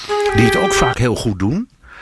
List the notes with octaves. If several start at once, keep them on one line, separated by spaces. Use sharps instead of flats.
G#4
G#4
G4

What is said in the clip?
Die het ook vaak heel goed doen.